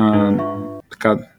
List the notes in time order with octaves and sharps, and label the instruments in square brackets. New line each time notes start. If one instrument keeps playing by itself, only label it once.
[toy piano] E6
[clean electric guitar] G#2 [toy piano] D4 E4 B4
[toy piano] F4 E5 C#6